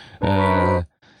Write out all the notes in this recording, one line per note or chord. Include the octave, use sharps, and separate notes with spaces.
D4 B4 A5 A#5
B5 C#6 B6 D7
F#4 C5 D#5 B5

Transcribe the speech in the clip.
Э,